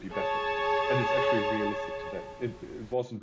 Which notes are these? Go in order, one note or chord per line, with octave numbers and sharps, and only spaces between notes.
G#4 C#5 A5